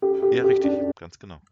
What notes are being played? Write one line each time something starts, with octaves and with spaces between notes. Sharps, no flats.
G4
G4
G4
D4